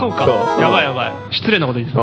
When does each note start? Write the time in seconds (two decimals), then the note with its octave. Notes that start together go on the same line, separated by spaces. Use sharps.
0.09 E4 G#4
0.19 C#5
0.27 A#3 B4
0.40 A#4
0.46 E4 G#4
0.64 C#4 B4
0.82 F#4
1.02 C#4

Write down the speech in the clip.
そうかそう。やばいやばい。失礼なこと言ってた。